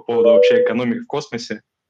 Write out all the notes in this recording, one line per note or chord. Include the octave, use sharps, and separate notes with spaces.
A#4
D5
B4